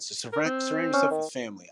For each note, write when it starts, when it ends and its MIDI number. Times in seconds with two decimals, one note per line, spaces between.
0.33 0.42 70
0.45 1.12 60
0.93 1.08 61
1.11 1.24 51